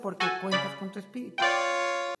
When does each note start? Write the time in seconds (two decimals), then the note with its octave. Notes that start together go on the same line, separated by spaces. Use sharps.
0.20 F#4 A4 G#5
0.51 C#3 D5 B5
1.38 F4 C#5 D5 G5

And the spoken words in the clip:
porque cuentas con tu espíritu.